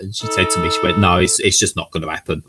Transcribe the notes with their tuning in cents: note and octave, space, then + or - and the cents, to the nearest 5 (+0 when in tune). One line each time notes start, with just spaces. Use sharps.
D#4 +30 A4 +0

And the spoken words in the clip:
And she said to me, she went, "No, it's, it's just not going to happen.